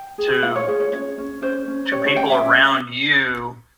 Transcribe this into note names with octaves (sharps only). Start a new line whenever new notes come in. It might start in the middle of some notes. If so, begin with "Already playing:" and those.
Already playing: G5
G#4
F4 F5
C#5
G#4 C#5
C#5
C#4 C#5
C#4
C#4 C5
C#4
G4 C#5
C#5
C#4 G5
E5
C#4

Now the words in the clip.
to to people around you